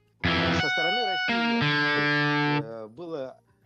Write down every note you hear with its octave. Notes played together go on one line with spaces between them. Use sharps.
F2 E3
F#5
A#3
D3